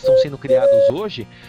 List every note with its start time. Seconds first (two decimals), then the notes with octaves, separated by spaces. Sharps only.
0.04 C5
0.49 C5
0.61 C#5